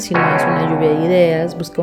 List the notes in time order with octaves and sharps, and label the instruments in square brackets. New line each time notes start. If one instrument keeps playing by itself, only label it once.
[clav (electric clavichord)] C#2 B2 C4 C#4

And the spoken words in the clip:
Si no, haz una lluvia de ideas, busca